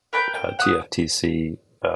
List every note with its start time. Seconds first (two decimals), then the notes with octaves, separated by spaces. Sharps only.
0.13 A#4 B4 G5 G6
0.35 G5
0.59 F#5 D#6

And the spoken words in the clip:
uh, TFTC